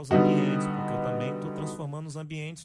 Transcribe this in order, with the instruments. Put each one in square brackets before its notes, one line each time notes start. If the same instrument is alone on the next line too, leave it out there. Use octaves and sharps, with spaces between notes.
[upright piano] D3 G3 B3 D#4 F#4